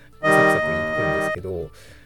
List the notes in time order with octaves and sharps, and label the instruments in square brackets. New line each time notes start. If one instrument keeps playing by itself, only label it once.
[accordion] D#3 G3 D#5
D#2
D#3 G3